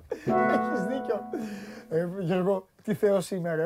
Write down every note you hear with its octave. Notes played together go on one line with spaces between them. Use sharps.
A3 B3 F#4 B4 E5